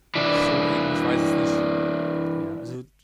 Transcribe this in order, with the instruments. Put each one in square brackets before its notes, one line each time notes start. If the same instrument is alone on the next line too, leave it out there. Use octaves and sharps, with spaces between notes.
[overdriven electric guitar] E3 D4